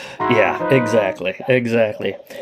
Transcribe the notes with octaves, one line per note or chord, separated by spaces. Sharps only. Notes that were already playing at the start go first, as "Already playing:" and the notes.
G#2 G#3 E4 F#4 A#5 C6 A#6
F3 D#4 B4 C5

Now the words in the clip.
Yeah, exactly, exactly.